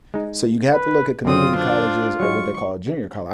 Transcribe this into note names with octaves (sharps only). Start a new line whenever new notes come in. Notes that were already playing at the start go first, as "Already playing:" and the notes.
G#3 D#4
B4
F#2 D3 F#3 C4 F4 D#6
D4 C5
F#3 G#3 C#6